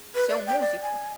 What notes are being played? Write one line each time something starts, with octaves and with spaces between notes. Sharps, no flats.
B4
D5
G5
D5
G#5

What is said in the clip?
Ser um músico?